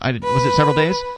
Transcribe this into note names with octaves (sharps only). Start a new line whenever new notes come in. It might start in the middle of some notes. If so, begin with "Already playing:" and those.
B4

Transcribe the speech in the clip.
I didn't. Was it several days?